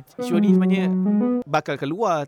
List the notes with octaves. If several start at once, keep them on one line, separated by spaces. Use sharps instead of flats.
B3
G#3
F#3
F#3
G#3
B3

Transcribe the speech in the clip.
show ni sebenarnya Bakal keluar.